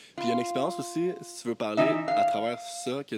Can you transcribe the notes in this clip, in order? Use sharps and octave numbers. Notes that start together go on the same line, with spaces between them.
F4
E3 D#4 E5
F5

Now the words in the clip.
Puis il y a une expérience aussi, si tu veux parler à travers ça que